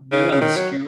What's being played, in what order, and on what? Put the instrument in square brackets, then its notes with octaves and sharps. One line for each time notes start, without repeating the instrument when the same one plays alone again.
[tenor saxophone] C#3
C#3
D#3
F#3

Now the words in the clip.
du ønsker